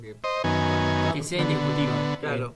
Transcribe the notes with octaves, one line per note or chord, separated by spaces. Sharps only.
C5 D#5
F#2 D#3 B3 G#5
D3 B3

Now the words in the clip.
que ca- cada Que sea indiscutible. pregunta- Claro.